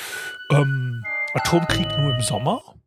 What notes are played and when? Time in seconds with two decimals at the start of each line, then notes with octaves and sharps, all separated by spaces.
0.11 F#6
1.04 D4 D#5 G#5 C7
1.38 D#5 G5 A5 E6 F#6
1.69 G#1 A2 F#7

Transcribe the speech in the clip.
ähm, Atomkrieg nur im Sommer